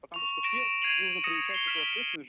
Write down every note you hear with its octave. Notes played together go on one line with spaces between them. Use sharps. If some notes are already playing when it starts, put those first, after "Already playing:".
C#6 F7
C#6 A#6 D7 E7
G#6 C7 D#7 F7 F#7
D#6 A#6 C#7 D7 E7
C7 G7
F6 B6 D7 E7 F#7 G7